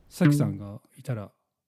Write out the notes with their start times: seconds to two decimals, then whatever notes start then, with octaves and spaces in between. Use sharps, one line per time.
0.25 D3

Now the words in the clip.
さきさんがいたら、